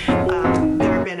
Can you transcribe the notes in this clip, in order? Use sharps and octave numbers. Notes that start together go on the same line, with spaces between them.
F2 G#2 C#5
F#4
F2 G#2 C4
D#4
F#2 A#2 C#5